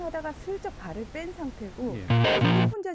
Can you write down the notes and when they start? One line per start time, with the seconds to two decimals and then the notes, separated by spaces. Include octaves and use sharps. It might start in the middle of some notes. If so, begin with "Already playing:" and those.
2.10 A#2
2.24 G4 A4 A#4 C5 D#5
2.41 A#2 F3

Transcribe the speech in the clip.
하다가 슬쩍 발을 뺀 상태고 예. 중국 혼자